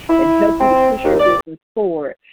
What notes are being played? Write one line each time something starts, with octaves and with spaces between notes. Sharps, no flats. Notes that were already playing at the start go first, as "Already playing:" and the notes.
E4
C4
D#2
D5